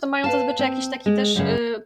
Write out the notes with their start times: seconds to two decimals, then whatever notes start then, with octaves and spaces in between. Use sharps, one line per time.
0.24 B4 F5 A5
0.59 C4
1.06 G#3
1.36 F#2 A#2 C#3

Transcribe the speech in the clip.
to mają zazwyczaj jakiś taki też y,